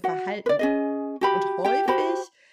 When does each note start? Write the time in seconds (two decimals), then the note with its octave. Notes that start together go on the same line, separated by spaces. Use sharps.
0.04 F#4 F#5
0.46 B4 D5
0.59 C#4 G#4 D#5
1.21 F#4 G4 B5
1.65 G4 G5
1.88 F#4 G4 C5 B5